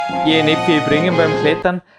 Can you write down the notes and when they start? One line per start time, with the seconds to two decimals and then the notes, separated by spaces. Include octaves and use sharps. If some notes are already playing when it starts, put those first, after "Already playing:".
Already playing: F5 G#5
0.09 F3 C4
0.29 A#2 D#5 F#5
0.49 F3 C4
0.71 A#2
0.90 F3 G#3 C4
1.10 A#2 G#4 C5
1.30 F3 G#3 C4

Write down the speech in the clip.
die ihr nicht viel bringen beim Klettern.